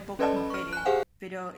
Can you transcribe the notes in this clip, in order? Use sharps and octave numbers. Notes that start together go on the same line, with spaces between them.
C#4 A4 B4 D5 D#5 A5
B5
C#6 F6
G#5 F#6
G4 G#4 C5 F5 F#5 G#5